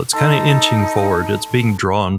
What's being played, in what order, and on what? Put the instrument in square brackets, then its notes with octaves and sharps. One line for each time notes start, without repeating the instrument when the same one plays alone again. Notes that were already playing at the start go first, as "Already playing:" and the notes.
[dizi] D#4 [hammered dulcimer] A4 C6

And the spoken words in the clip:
it's kind of inching forward it's being drawn